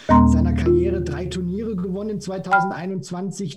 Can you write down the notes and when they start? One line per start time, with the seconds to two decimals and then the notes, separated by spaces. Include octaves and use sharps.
0.09 D#2 A#2 G#3 B3 A#5 C6
0.66 F4
2.52 G5 B5 F6